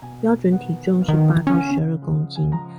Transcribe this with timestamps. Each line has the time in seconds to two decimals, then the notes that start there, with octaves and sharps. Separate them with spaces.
1.08 D#3
1.47 C#4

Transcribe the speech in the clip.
标准体重是八到十二公斤，